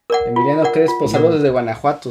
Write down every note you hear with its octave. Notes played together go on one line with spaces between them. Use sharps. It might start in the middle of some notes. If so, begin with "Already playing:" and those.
A#4 D5 F#5
F4
A#4 D5 F#5
F4
A#4 D5 F#5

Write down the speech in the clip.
Emiliano Crespo, saludos Mm. desde Guanajuato.